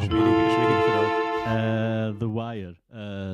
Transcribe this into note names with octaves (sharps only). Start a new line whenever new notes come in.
E4 F4 A4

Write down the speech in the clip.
eine Oh, schwierige, wow, schwierige okay. Frage. Äh, The Wire.